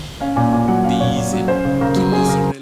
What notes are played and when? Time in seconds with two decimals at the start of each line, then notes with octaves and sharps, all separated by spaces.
0.21 C#4 F5
0.36 A#2 G#5
0.53 A#2 G#5
0.68 F#3 F#5
0.84 C#4 F5
1.00 A#2 C#5
1.16 A#2
1.33 F#3
1.48 C#4 C5
1.65 C#3
1.81 C#3 A#4
1.96 F#3
2.12 C#4 G#4
2.28 C#3 A#4